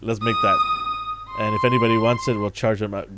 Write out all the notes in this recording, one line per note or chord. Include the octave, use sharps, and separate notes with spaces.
D#6
C6